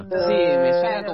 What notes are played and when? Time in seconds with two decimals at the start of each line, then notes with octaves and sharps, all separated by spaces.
0.11 F#3
0.20 F3